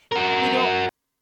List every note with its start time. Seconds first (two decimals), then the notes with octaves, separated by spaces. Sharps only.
0.12 F#4 A#4